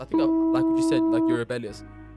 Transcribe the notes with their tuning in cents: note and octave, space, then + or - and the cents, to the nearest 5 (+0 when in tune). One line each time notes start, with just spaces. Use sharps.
E4 -25